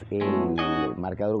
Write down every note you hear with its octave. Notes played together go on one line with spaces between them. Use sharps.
F#3 G#3 A3 B3 E4
C#4 D#4 F#4 D#5 G#5